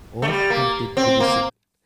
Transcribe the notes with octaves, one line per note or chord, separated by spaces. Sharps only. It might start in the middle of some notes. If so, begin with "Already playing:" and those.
A3
G3
A#3
C4
A#3